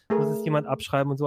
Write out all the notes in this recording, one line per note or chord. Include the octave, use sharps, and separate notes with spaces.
A3 G#4 A#4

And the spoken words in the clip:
muss es jemand abschreiben und so.